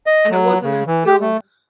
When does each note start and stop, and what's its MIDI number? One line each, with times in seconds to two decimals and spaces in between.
0.06 0.29 75
0.30 0.58 54
0.63 0.84 49
0.87 1.03 52
1.07 1.16 67
1.21 1.37 57